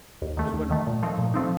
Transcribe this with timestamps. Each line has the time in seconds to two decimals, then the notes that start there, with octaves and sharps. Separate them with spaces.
0.22 D#2
0.37 D#3 A3
0.53 D#2
0.71 D#3 A3
0.87 A#2
1.03 F3 A3 C4 D#4
1.18 A#2
1.34 F3 A3 C4 D#4